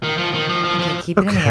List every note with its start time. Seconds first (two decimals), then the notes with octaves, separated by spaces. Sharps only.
0.03 D#3
0.18 F3
0.34 D#3
0.49 F3
0.64 F3
0.79 F3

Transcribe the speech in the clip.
Okay, keep it in the Okay.